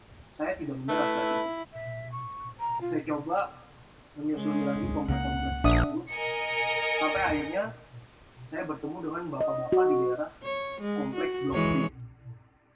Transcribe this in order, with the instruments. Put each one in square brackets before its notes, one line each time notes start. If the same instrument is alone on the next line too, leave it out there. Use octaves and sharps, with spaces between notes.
[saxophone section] A3 B4 [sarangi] E4
[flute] E5
C#6
A#5
F4
[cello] C#3 G#3
[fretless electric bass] C#2 C#3 A#3 [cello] F#5
[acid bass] A#1 [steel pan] D4 E5 D#6
[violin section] A#4 D#5 G#5 C#7
[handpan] D#5
F#4
[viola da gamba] C#5
G#3
F#4
E3 G#3 C#5